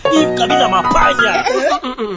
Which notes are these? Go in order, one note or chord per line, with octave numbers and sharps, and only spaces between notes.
C#5
B2 F#3 D#5
D#5 F#5
B5 D#6
D#6 F#6
F6 G#6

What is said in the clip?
Hii kabila mapanya.